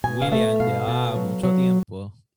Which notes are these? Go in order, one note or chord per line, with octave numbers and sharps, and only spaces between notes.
B2 G#5
F5
A3 E5
B2 F5
B2
F#3
F#3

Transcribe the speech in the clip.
William llevaba mucho tiempo